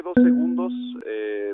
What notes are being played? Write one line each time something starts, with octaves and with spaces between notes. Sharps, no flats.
B3